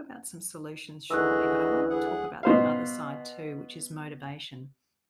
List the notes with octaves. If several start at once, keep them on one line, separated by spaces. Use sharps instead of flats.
D2 E3 F#4 G#4 D#5 E6 F#6
G#4 F#5
B2 C5 F5